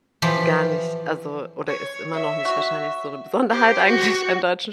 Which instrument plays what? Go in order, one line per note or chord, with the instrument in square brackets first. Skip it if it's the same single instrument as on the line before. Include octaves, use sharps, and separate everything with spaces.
[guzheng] E3 F3 G4 B5
[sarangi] C#5
E5
[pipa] F#4
[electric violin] G4 C5
F#4